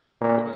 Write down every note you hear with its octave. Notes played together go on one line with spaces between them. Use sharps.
A#2